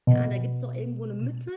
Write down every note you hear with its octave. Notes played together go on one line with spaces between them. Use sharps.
B2